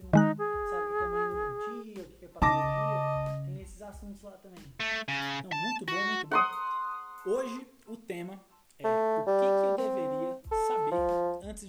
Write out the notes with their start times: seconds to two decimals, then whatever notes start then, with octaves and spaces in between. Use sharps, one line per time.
0.13 D#3 G#3 D#4 F#6
0.38 G#4
2.42 C#3 D#5 A5 D6 A#6
4.80 A3
5.08 C#3
5.52 A5
5.88 F#4
6.31 F#5 C6 D#6
8.84 A3
9.27 G3
9.78 C4
10.51 A4
10.91 F3